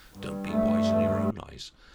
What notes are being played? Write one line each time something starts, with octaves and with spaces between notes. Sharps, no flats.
G2
A3